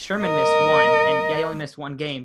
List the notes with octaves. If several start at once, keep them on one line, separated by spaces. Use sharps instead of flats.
A#4 D#5